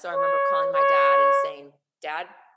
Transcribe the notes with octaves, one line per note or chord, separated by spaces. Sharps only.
C#5
C#5